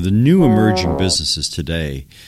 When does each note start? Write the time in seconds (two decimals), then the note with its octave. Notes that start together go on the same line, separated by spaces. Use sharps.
0.39 F#3
0.83 C#2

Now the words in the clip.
the new emerging businesses today